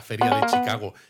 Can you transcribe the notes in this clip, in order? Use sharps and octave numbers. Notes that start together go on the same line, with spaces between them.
B3
C#4
A#3
B3